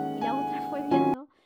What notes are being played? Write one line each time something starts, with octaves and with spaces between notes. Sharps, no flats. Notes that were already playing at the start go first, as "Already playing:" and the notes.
Already playing: D#3 G#3 C#4 F#5
G#5
D#3 F#3 C#4 F4 G#5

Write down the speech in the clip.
Y la otra fue viendo